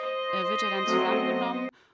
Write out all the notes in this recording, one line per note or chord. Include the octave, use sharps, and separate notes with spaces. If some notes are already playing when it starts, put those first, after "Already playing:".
Already playing: C5 D#5
F#3 A3 C4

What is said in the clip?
äh, wird ja dann zusammengenommen